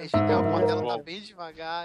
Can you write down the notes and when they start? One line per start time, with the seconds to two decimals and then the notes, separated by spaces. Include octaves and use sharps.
0.14 G#2 E5
0.29 A#4
0.38 G#2
0.46 E5
0.62 A#4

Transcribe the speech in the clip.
É, É, genial. é o martelo tá bem devagar.